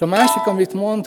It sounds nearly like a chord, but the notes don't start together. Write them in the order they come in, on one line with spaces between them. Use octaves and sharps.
E5 A5 B5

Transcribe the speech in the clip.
a másik, amit mond,